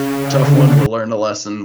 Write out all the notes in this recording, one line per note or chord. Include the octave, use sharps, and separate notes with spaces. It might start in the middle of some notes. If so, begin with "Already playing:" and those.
Already playing: C#3
D3